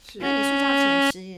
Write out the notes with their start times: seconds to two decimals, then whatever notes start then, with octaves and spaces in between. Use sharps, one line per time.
0.22 C#4